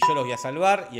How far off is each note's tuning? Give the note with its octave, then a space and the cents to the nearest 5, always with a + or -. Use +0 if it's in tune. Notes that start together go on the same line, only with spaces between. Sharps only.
B5 +0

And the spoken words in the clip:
yo los voy a salvar y